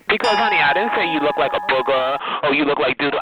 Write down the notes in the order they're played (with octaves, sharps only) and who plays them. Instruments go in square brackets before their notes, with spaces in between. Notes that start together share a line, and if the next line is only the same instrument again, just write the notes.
[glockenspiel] G#5 A#5 B5 D#6 G#6 A6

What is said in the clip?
Because, honey, I didn't say you look like a booger or you look like doodle.